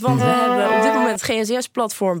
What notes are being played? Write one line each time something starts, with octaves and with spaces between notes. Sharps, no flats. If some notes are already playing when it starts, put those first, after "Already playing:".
B3
A3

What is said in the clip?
Want mm -hmm. we hebben op dit moment het GNSS-platform...